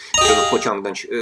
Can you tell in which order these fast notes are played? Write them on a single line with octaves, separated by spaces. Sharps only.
A#5 D#5 G4 G#4 F5